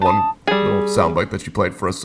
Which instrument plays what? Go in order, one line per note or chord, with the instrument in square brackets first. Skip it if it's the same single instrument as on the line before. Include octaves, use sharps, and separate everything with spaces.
[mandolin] A5 D#6
[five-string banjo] G3 G#4 [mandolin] G#5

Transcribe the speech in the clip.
one little soundbite that you played for us.